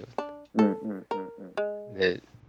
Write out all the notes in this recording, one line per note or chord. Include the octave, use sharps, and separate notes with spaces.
D4
A4
A#4
G#3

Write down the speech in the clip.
よ。うんうんうんうん。で、